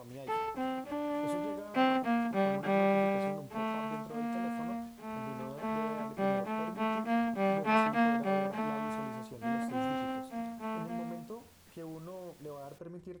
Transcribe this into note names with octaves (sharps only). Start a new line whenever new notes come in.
A4
C4
D4
C4
A#3
G3
G3
A3
A#3
A3
A3
G3
A3
A3
A#3
G3
A3
A#3
G3
A3
A#3
C4
A#3
A3
A#3